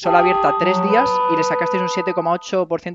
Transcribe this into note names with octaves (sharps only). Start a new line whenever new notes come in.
G4 A5 D#6
F#3
B4